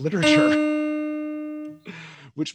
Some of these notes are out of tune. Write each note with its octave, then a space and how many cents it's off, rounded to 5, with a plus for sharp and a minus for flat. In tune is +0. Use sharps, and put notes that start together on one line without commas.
D#4 -45 A#5 +0